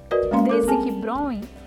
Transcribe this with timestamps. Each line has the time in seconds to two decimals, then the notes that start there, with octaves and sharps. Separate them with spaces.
0.11 F#4 A#4 B4 D5 D#5
0.31 G#3 A#3 C#4 F5 C6
0.49 A4 A#4 D6
0.68 C4 G#4 G#5 A5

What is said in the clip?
desde que Brown